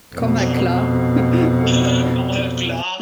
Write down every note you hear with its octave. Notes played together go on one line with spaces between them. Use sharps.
F2 B2